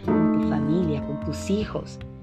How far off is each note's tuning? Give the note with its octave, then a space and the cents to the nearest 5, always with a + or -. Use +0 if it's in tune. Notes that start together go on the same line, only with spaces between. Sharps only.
A3 +0 D#4 +0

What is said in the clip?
con tu familia, con tus hijos,